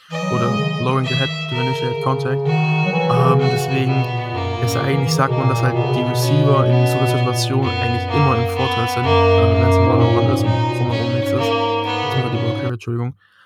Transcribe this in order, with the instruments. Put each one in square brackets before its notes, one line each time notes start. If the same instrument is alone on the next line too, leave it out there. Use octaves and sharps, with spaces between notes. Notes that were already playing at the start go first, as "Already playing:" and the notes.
[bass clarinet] E3 [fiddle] D#5
[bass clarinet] F#3
G#3
C#3
D#3
E3
[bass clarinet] D#3 [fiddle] E5
[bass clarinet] C#3 [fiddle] A#4
[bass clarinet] C#3
[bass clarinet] D#3 [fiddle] F#4
[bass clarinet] F#3
E3
C#3
[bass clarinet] C#3 [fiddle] F#4
[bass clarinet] A#2
[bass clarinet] B2 [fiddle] B3
[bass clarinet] A#2
[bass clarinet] F#2 [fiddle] A#3
[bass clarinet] A#2
C#3
E3
D#3
C#3
[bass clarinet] B2 [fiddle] A#3
[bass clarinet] A#2
A#2
A#2
[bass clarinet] B2 [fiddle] B3
[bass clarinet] C#3
B2
[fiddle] C#4
B3
[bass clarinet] B2
A#2
[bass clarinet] F#2 [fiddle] B3
[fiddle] A#3
B3
[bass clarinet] F#2 [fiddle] A#3
[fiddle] A#3
[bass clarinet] G#2
[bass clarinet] A#2 [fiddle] C#4
[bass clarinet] A#2
G#2
[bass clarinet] A#2 [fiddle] D#4
[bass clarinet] B2
F#2
[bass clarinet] G#2 [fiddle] C#4
[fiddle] A#3
B3
[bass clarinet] C#3
B2
A#2
[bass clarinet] G#2 [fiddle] C#4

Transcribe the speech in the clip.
oder Lowering the Head to Initiate Contact. Ähm, deswegen ist eigentlich, sagt man, dass halt die Receiver in so einer Situation eigentlich immer im Vorteil sind, äh, wenn es ein Run-on-One ist und drumherum nichts ist. Beziehungsweise die Ballcarrier, Entschuldigung.